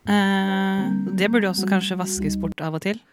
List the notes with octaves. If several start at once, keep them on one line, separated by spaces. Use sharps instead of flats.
G#2
G5 A#5 B5 A6
C5
D3 G3 A#3 C4 A#5 G6
G3 A3 F#4 F#5
C#2 G3 D#4